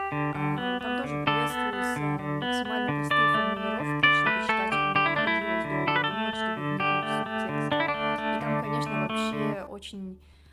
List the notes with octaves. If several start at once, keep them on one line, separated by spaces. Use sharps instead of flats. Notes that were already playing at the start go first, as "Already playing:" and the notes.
Already playing: G4
D3
D3
B3
B3
D3
D3 A4
B3
B3
D3
D3
B3
B3
D3
D3 D5
A3
A3
D3
D3 D5
A3 B4
A3 A4
D3 G4
D3 G4
E4
A3 D4
E4
A3
D3
D3 A4
B4
A4
A3
A3
D3
D3 G4
A3
A3
D3
D3 D4
E4
D4
A3
A3
D3
D3
A3
A3
D3